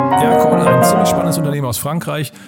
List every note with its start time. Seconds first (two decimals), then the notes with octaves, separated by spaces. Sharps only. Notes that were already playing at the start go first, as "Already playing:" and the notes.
Already playing: C3 C#4 G#5 C6
0.11 F#5 A#5
0.22 A#3
0.31 D#5 F#5
0.52 F3
0.66 C5 D#5
0.82 F3 C#5 F5
0.96 D#5 F#5
1.12 C#4